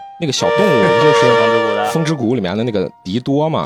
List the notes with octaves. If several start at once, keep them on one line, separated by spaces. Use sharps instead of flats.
A#4 D5